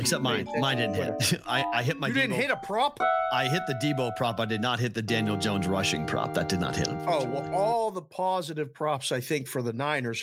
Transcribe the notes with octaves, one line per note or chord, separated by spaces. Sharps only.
A3 B3 C#4 F#4
D5 G#5 A5
C4 D#4 A4 D5 E5 F#5
D#4 F5 G5 A5 B5
C#4
G5
E5 F#5
D#3 G4 F5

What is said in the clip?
to Except mine. Mine didn't Twitter. hit. I, I hit my you didn't hit a prop? I hit the Deebo prop. I did not hit the Daniel Jones rushing prop. That did not hit, Oh, well, all the positive props I think for the Niners